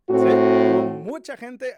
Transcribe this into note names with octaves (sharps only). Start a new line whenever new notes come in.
A2 C4 F#4